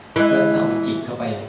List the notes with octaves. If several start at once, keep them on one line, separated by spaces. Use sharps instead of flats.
E3 G#3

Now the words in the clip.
แล้วเอาจิตเข้าไป